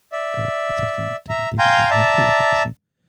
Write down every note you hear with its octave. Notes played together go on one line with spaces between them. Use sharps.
D5 E5
E5 A#5
F5 G5 G#5 A#5 C6 G6
D5 E5 A5 A#5